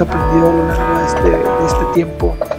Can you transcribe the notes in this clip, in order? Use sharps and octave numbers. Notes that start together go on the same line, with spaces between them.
B2 F#3 B3
B2 F#3 B3
C#3 F#3 B3